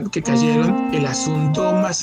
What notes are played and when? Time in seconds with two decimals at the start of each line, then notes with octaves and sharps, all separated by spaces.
0.25 A#3
0.68 C4
1.12 C4
1.55 D#4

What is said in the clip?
que, cayeron, el asunto más